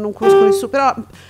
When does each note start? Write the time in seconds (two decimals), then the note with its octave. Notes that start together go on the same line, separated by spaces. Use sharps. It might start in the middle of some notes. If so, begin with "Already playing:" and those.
0.23 G4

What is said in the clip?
non conosco nessuno, però,